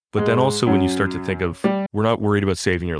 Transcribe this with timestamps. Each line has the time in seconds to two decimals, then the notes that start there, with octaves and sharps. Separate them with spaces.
0.17 G#2 G#3
0.66 F#2 F#3
1.64 G3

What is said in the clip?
But then also when you start to think of, we're not worried about saving your